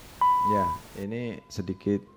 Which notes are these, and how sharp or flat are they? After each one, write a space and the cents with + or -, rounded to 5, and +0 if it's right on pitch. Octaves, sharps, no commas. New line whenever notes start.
B5 +10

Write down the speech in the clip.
Ya, ini sedikit